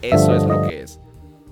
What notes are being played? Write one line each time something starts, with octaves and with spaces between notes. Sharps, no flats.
G2 D3 F3 A3 E5
D#5
D#5